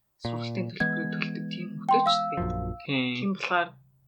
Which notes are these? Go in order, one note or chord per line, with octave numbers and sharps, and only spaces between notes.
A#2
E3 G#3 B3 G#6
G5 C6
F5 E6
A#1 F#2 F3